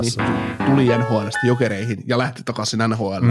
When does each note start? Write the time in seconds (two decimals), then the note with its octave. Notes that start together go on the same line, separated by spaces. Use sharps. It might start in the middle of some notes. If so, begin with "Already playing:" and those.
0.19 C#2 F#2 A2 B3
0.60 E2 G#2 G3 D4 G#5
0.87 A4 C#5
1.34 G#5 F#6 A6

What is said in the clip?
niin, tu- tuli NHLstä jokereihin ja lähti takaisin NHL, Mm.